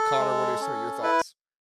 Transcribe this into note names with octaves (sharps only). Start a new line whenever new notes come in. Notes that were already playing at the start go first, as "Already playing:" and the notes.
Already playing: A4
G#3
C#4
E4 B4